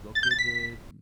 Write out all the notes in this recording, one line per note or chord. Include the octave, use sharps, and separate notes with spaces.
A6
G6
A6
B6